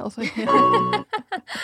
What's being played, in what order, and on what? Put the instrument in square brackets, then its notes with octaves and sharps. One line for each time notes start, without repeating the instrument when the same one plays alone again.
[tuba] B1 [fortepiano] C#5 B5 C#6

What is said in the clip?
Altså